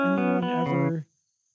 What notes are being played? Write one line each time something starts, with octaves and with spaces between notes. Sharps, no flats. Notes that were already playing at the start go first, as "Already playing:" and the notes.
Already playing: C#4 E4
B3
B3
C#3